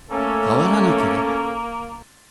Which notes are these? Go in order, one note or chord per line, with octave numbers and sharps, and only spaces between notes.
A3 A#3 C#4 A4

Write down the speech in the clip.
変わらなければ